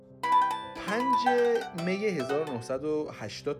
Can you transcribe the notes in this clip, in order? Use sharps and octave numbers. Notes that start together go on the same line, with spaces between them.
E4 B4 D5 B5
A5
G5
A5
E4 B4 D5
C6
B5
A5
E4 A4 D5 G5
G5
F#5
G5
F#5
G4 D5 E5
E5
F#4 A4 C5 F#5
A5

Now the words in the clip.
5 می 1980